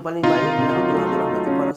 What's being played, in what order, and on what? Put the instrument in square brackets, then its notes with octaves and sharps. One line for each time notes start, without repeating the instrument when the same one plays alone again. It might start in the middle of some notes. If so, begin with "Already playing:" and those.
[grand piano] C3 [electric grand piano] D#4 F4
[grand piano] D#3
C3
F#3
A3
A3
A3
C#4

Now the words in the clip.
yang paling baik adalah Abdullah Abdul Rahman itu para